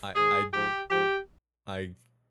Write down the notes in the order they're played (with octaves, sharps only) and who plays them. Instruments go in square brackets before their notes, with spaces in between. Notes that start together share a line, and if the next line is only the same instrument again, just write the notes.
[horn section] G#2 D#3 G#4
G#2 F3 G4
G#2 F3 G4